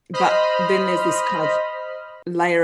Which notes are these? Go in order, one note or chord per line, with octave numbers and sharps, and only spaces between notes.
C5 D#5 B5 F6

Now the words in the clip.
but then there's this kind of layer